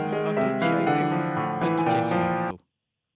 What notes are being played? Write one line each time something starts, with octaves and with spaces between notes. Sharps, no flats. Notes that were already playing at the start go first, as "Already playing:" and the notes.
Already playing: D#3 G#3 F#5
G#3
C3 E5
E3 F5
D3 F#5
F3
A2
E3
G#5
A#2 G5
F3